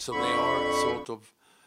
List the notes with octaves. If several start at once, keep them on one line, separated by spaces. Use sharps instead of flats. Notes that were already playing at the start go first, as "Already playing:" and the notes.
F2 D3 B5 C#6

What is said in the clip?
So they are sort of